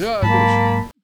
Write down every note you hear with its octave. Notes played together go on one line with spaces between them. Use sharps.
G#2 F#3 A#3 A5 B5